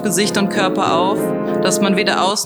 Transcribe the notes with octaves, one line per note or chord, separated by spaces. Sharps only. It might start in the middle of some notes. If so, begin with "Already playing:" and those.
Already playing: C#3 F3 G#3 B3 D#4
C#3 F3 G#3 B3 D#4
C3 D#3 F#3 A3 C#4
C3 D#3 F#3 A3 C#4
D3 F3 G#3 C4 D#4
D3 F3 G#3 C4 D#4